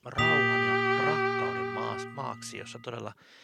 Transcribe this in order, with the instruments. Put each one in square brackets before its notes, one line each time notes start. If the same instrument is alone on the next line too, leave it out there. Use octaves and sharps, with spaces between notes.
[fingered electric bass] A#2 [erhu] G4 [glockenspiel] D#6 B6 F7